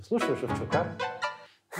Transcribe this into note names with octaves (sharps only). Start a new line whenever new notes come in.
E4 F#4 B4 C#5 D#5 E5
F2 G#2 C3 G#3 C#4
G2 A#2 E3 A3 B4 G#6
B4 C5 F#5 A5
D5 A5 B5 F6 A#6